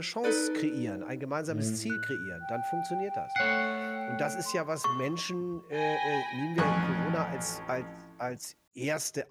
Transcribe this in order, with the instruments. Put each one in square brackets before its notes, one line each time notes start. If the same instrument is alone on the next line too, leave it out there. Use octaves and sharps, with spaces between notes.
[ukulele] D#4 A4 B4 D5
[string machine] A2
[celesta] F#6
[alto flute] G5
[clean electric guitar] A3 F#5 [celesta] C#5 C7
[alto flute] G5
C6
[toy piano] C#6
[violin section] G5 G#5 B5 A#6
[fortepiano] A1 F2 G#5 C#6 F#6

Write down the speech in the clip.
Chance kreieren, ein gemeinsames Ziel kreieren, dann funktioniert das. Und das ist ja was Menschen, äh, äh, nehmen wir Corona als, als, als erste